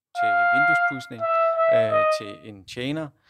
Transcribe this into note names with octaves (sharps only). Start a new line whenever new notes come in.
F5
E5
E5
D#5